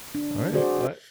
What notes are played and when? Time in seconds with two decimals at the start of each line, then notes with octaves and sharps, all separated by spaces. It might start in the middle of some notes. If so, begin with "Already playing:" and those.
0.15 D4
0.54 F#4 G#4 C5 D5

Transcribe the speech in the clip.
Ouais. Ouais.